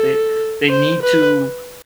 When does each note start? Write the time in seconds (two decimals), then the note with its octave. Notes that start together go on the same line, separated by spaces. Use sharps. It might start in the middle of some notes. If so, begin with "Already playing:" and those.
Already playing: A4
0.70 C5
1.03 B4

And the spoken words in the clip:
They they need to